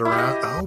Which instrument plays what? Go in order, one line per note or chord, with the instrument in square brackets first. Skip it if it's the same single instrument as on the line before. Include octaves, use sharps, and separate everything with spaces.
[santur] E4
G4
D#5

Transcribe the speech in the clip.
around. Oh